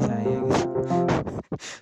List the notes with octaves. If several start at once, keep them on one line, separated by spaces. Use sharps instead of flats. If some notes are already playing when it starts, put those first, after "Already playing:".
Already playing: G#3
A#3
C3
C3
F4
C3
F3